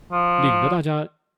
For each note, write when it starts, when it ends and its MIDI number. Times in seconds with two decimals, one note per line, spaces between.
0.12 0.70 53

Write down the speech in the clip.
领着大家。